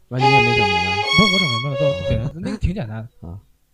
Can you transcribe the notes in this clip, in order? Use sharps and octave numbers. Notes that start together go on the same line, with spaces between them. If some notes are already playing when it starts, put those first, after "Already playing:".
G#4
C#6
C#5